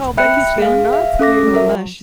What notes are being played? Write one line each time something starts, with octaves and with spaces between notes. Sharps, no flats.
E5 G5 B5 F#6 C#7
G#4 F5
E5 F5
C#4 A4 D6 A#6
A#4 E5